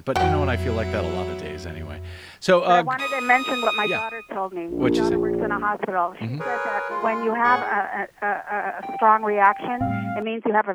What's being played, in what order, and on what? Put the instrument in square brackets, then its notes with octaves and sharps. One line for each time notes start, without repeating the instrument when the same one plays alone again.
[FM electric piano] F2 [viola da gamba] F#3 B3 E4 [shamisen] F#4 G5
[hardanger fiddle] D#6
[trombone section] A#1
[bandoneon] G#4 A#4 B4 C#5
G#3 F4
A2 G#4 F#5 C#6
[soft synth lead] G5
[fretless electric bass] A2 G3 [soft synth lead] C4 [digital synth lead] F5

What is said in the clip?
But you know what? I feel like that a lot of days anyway. So But I uh, wanted to mention what my yeah. daughter told me. My What'd daughter works in a hospital. She Mhm. said that when you have a, a, a, strong reaction, it means you have a